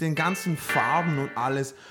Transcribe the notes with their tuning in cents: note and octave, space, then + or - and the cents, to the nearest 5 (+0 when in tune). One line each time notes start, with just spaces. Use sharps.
A4 +0 C5 +0 G5 +0
A#3 -25 D4 +0 G4 -5